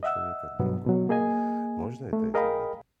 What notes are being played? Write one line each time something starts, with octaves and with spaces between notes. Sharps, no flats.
D#5 E5 F#5 E6
G2 B2 F#3 B3
B2 F#3
A#3 G#4 D#5 G#5
A3
G#4 A#4 D#5 F5 G5 B5